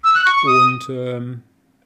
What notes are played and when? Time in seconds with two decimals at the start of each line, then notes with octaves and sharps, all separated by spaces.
0.04 E6
0.15 F#6
0.25 C#6
0.36 C#6
0.47 D#6